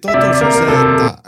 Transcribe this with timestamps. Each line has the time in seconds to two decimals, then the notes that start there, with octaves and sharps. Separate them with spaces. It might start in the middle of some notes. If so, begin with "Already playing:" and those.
0.08 E5
0.14 C3 D5
0.41 A#3 A#4
0.68 C3 A4